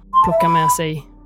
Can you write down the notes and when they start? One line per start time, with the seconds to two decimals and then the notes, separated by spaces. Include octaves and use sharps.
0.13 C6
0.22 A5
0.31 E5
0.39 B5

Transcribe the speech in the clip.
plockar med sig?